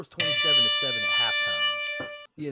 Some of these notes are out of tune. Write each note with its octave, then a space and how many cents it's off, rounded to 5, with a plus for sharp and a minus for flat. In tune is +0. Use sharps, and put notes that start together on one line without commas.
D5 +5